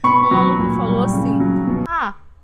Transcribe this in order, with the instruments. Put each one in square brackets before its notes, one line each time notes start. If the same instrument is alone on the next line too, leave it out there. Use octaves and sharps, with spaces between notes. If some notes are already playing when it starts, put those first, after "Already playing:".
[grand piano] B2 B5 C#6
F#3
A#2
G3
C#3
F#3
B2